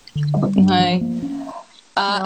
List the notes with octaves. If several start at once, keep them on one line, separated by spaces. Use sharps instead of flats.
D3
G3
G2
F3
A#3
C#4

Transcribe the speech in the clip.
Hej. A, no.